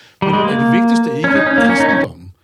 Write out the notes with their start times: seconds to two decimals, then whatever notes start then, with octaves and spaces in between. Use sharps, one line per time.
0.22 G3
0.33 G#3
0.44 A#3
1.24 C#4
1.35 D#4
1.46 C#4
1.58 A#3
1.69 C#4
1.80 D#4
1.89 C#4